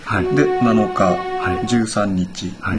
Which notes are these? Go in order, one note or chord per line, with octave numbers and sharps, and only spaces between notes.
F#4
F#4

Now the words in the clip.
はい。で、7日、はい。13日、はい。